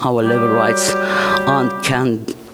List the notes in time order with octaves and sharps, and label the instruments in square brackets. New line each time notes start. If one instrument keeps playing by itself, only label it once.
[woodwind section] F#3 G3 G4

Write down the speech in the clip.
our labor rights and can